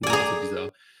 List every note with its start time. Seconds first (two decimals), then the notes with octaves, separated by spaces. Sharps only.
0.03 D5
0.07 G#5
0.10 A#5
0.13 G#4